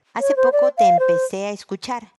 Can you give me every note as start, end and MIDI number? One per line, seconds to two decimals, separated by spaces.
0.20 0.36 73
0.36 0.50 72
0.52 0.68 74
0.78 0.97 77
0.99 1.25 72